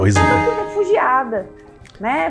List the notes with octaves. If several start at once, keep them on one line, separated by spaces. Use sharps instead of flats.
D#4 G#4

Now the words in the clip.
Pois então, é. tô aqui refugiada né?